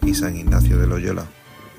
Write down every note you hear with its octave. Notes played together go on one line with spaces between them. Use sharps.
D4
A#1